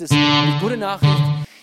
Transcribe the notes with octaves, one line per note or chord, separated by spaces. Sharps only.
D3
D3